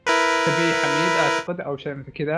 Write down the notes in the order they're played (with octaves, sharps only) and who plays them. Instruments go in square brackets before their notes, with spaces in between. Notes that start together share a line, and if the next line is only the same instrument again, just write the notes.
[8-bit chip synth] E4 A#4 B4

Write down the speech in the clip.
شبيه حميد أعتقد أو شيء مثل كذا.